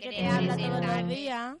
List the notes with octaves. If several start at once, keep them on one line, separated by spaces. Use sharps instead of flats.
F2 C#3 F#3
F3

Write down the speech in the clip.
que querer te habla todos los presentarte- días.